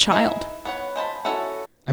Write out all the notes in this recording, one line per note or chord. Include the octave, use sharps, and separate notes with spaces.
D#4 E4 G#4 B4 E5
B3 C#5 F#5
G#3 C5 A5 B5
C#4 E4 F#4 A4